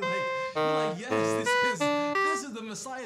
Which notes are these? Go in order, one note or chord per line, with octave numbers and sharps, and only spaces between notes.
C5
D#3
A2
B4
D4
G4